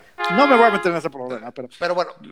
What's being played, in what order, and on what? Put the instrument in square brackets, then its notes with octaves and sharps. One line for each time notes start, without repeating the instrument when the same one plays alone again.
[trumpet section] F4 G#4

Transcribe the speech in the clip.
bueno. No me voy a meter en ese problema, pero Pero bueno,